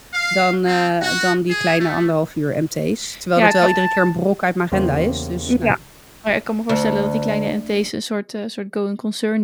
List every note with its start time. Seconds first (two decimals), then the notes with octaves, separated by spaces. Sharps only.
0.14 F5
0.66 C4
1.02 F#4
1.48 G#4
1.79 A3
3.43 A5
4.72 E2 C#3 A#3 G4 C5
6.69 D2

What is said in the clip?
dan, eh, dan die kleine anderhalf uur MT's. Terwijl Ja, dat wel kan- iedere keer een brok uit mijn agenda is. Dus, nou, Ja. Maar ik kan me voorstellen dat die kleine MT's een soort, eh, soort going concern